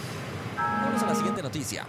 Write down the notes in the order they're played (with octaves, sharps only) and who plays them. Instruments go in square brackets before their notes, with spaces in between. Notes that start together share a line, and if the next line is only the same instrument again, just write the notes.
[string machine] G#3 A#3 [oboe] G#5 [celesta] A#5 E6 G6
[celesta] G#5 [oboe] D#6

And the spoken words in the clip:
a la siguiente noticia.